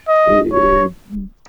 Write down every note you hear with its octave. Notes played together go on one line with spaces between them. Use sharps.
D#5
C#5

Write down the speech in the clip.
אה,